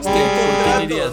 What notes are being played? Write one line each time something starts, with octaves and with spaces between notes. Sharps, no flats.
G3 G#3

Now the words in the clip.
Está ¿Y en contrato. irías?